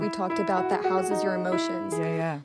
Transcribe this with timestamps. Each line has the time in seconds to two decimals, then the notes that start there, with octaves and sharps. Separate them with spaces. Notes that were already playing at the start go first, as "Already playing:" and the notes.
Already playing: E4
0.30 E4
0.57 F#4
0.71 G#4
0.84 F#4
0.98 F#4
1.11 D#4
1.52 E4
1.92 G#4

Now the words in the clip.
we talked about that houses your emotions. Yeah, yeah.